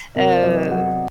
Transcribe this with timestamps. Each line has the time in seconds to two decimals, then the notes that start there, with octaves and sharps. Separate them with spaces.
0.16 C3 A#4
0.35 D5
0.43 F#3 D#5
0.71 F#3 F#5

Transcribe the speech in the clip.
euh,